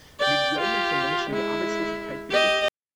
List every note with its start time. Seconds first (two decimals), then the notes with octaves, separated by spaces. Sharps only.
0.20 D5 G5
0.59 F4 G4
1.30 G#3 E4
2.31 G4 D#5